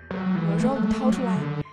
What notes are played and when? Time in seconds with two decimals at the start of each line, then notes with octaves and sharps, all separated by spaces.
0.11 F#3
0.26 F#3
0.36 E3
0.60 A3
0.82 F#3
0.86 A3
1.00 A3
1.11 F#3
1.36 D3